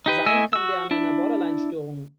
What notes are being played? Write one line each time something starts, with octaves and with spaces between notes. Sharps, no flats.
D#4 G4 B4
A3 E4 D#5 G#5 E6
F#4 E6
D4 E4